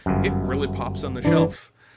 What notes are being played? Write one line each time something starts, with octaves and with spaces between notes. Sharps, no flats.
G1 F#2
E3 D4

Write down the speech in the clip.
it really pops on the shelf.